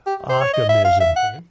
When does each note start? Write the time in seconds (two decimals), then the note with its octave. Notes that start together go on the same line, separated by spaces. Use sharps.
0.06 G4
0.30 C5
0.41 C#5
0.53 D#5
0.69 E5
0.85 F5
1.00 E5
1.16 F#5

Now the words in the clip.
optimism.